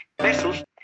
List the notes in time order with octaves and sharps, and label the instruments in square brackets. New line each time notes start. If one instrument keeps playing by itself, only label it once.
[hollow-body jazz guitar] F2 D3 F3 C4 D5